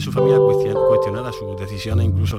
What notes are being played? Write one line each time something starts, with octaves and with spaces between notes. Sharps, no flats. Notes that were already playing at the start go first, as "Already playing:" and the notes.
Already playing: G2 D3
G4 B4
A4 C5
F#2 D3